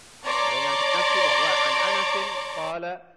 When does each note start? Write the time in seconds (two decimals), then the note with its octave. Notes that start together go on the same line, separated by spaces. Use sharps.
0.23 C#5 D5 A5 A#5 C6 D6